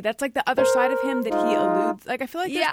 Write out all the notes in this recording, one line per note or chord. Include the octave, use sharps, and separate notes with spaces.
A#4 C5
G#3 D#4 F4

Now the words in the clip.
That's like the other side of him that he alludes. Like I feel like there's Yeah.